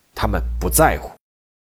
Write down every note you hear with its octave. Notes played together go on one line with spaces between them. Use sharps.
A#1